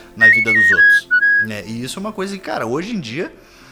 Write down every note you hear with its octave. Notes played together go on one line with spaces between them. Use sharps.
A#6
C#7
C#7
A#6
F#6
G#6
F#6
G#6